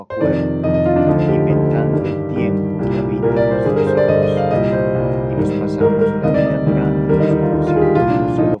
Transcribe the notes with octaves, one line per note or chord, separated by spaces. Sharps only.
C5
F2 C3 D#3 D5
F2 C3 D#3 D#5
D#5
F4
D4
D2 D3 F3 D#4
G4
D2 D3 F3
G2 D#3 G3
G2 D#3 G3 G4
C2 A#2 G3
C2 A#2 G3 A#4
D5
C5
G2 D3 G3 G#4
A#4
C5
D5
G2 D3 G3 D#5
D#5
F5
C2 A#2 G3 D#5
C5
C2 A#2 G3
G#2 D#3 G3
G#2 D#3 G3 A#4
A#4
D2 C3 D#3 G3 D#5
D5
D#5
D2 C3 D#3 G3
D#2 D3 G3 A#4
D#4
D#4
F4
D#2 D3 G3 D#4
F4
G#4
G4
C2 A#2 F3 F4
D4
A#2 F3 D#4